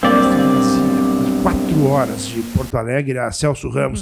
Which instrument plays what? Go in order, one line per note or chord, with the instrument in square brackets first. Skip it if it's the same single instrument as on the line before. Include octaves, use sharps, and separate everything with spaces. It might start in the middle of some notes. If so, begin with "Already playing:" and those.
[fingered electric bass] B1 G2 [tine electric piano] A#3 [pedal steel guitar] C4 D5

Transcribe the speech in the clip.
estrada vazia, faz quatro horas de Porto Alegre a Celso Ramos.